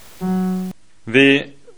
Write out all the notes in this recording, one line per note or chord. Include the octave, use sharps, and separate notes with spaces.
F#3